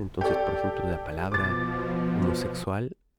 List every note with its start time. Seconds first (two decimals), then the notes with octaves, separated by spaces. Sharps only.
0.21 G4 A4 D5
1.32 B2 F3 D6 A6